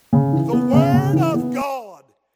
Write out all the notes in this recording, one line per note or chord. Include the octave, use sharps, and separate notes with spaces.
C#3
E3
B3
C#3
C#3
E3
B3